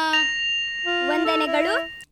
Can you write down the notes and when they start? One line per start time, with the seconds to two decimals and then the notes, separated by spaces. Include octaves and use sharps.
0.13 A#6 F7
0.85 F4
1.25 A4
1.47 E4